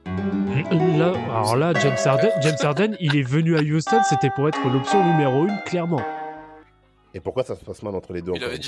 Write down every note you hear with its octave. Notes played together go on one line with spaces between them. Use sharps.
F#2
G3
D4
A#2
E4
F#4
A4
A#2
C#5 E5
G4
C#3 G#4
D#4 G4
F5
D#3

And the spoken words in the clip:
Là, alors là, James Harden, James Harden, il est venu à Houston, c'était pour être l'option numéro une, clairement. Et pourquoi ça se passe mal entre les deux Il encore avait une dit.